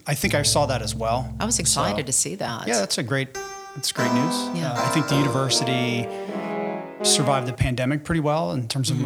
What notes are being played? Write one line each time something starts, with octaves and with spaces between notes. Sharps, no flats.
C2 A2 A3
G4
G#2 B3 E4 G4 G5
A#3 C4 D4 E4
A1 A#2 D6 D#6
G3 A#3 B3 D#4 F4 A4
G3
C#3 E3 F#3 G#3
G#3 F#4